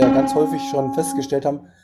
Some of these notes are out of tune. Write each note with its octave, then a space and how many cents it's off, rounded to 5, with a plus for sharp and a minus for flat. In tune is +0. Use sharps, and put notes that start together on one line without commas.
C#4 -25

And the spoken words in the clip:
ja ganz häufig schon festgestellt haben,